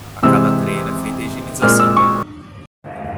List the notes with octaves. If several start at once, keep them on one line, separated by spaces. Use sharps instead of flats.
C3 E3 G#3 C4 E6
A#2 G#3 C4 F6
E6
C#6